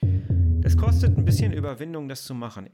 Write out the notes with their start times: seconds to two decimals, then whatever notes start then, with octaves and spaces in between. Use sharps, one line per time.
0.03 F#2
0.30 F2
0.44 E2
0.66 E2
0.87 E2
0.96 F2
1.07 F#2
1.18 F#2
1.29 G2
1.39 G2